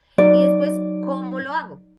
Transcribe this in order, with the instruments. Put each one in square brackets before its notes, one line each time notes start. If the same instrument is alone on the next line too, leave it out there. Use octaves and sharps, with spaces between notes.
[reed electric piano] F#3 D#4 [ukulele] D5